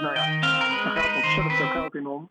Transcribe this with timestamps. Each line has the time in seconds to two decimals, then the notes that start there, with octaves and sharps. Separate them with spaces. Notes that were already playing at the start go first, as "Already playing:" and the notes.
Already playing: D#4
0.16 D#3 G5
0.43 C4 F5
0.61 A#4
0.70 G#3 B4
0.96 D#4 B4
1.23 D#3 C5
1.50 C4 B4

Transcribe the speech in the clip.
Nou ja, daar gaat ontzettend veel geld in om.